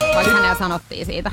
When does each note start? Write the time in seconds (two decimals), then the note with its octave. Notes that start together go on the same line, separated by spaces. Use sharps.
0.01 D#4
0.13 C#4
0.24 A#4